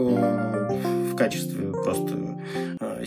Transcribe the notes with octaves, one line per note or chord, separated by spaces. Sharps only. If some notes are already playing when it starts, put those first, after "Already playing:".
A#2 G3 D4
F5
D5
F5
D5
C3 G3 C4 G4
F4
D3 F3 C4
A#4
C5
D3 F3 D4 G4
F3 C4 G4